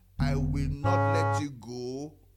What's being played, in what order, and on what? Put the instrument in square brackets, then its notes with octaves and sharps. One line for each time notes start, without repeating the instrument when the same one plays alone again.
[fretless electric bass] E1 D3 B3
[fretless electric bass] G#2 [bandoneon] C#3 C#4